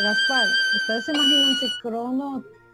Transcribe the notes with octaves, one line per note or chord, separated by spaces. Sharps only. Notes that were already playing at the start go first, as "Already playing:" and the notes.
Already playing: G6
F#6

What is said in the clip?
Gaspar. ¿Ustedes se imaginan si Chrono